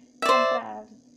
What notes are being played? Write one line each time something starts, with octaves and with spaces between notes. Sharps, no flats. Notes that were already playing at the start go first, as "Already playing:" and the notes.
C5 D5 E5